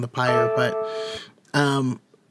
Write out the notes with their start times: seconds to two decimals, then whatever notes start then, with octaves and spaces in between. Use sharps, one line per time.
0.26 A4 E5 D6 E6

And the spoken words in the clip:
the pyre but um